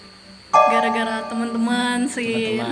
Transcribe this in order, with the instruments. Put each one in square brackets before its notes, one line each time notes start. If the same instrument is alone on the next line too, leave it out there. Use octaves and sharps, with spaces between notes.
[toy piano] D5 D#5 F#5 A5 D6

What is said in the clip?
gara-gara teman-teman sih. Teman-teman.